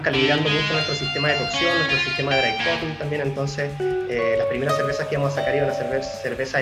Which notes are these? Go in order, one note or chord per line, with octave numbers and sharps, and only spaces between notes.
D3
G#3
F5
F5
C#4
F4
G5
A#2
F#4
C#5
D#5
D5 E5 G5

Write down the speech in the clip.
calibrando mucho nuestro sistema de cocción, nuestro sistema de dry hopping también, entonces eh, las primeras cervezas que íbamos a sacar iban a ser cervezas